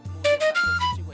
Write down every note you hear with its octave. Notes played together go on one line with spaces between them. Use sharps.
D5
D#5
F6
B5